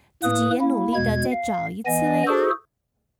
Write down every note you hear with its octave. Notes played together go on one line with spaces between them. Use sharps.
A2 A#3 B4 D#6
A#3 E4
E2 B2 G#3 G#6
F5
E3 B3 D#5 G#5
F#4 G#4 A4 C5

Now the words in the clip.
自己也努力的再找一次了呀。